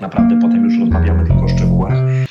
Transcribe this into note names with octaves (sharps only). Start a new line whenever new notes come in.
A#3
E2
F1
C3